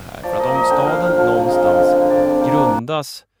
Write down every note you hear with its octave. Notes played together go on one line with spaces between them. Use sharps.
F3 D5
A#3 D#5
F3 D#5
D3 G5
F3 F5
F3 F5
F3
C3
G#3 D#5
D3
D3
D3
C3 D5
C3
A#3 C5
C3 D4